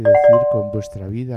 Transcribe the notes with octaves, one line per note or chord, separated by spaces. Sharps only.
D5
F#5
D5
C6